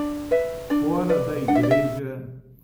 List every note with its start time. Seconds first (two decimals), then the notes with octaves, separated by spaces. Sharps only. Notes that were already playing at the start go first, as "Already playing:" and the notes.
Already playing: D4 D5
0.31 B4 E5
0.70 D4 D5
1.09 B4 D5
1.48 D4 F#5
1.55 E5
1.63 D5
1.71 E5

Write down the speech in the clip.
fora da igreja,